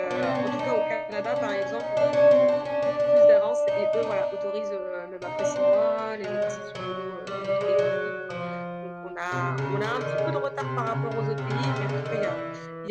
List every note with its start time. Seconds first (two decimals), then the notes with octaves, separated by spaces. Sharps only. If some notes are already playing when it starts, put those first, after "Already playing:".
Already playing: D4
0.11 B3
0.23 C4
0.35 C#4
0.47 D4
0.59 D#4
1.12 D4
1.24 D4
1.36 C#4
1.49 C#4
1.62 C#4
1.80 D#4
1.97 D4
2.13 C#4
2.31 C4
2.48 D4
2.65 C#4
2.82 D4
3.00 D4
3.16 D4
3.68 D#4
3.93 D4
4.03 D#4
4.11 D4
5.22 D#4
5.39 D4
5.56 C4
5.73 B3
5.98 A3
6.24 G#3
6.42 F#3
6.75 F#3
7.27 G3
7.44 G3
7.61 G#3
7.79 F#3
8.30 F3
9.32 C3
9.58 C#3
9.84 D3
10.01 D#3
10.18 C#3
10.60 C3
10.87 C#3
11.11 C#3
11.38 C3
11.50 C#3
11.63 C3
11.76 C#3
11.89 D3
12.06 D#3
12.23 E3